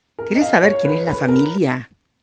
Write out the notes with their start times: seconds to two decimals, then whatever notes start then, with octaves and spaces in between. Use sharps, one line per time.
0.19 A#4
0.35 D#5
0.41 F5
0.63 C#5
0.85 B4
1.08 B4
1.28 A#4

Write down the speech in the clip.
¿Querés saber quién es la familia